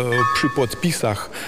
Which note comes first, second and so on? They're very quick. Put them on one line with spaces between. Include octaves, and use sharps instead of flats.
A6 G#6 C#6 D#6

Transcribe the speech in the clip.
przy podpisach,